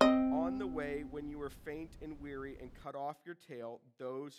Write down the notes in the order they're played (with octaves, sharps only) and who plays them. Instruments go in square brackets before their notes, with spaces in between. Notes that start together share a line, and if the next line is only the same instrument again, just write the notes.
[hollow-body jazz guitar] C4 [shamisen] D#5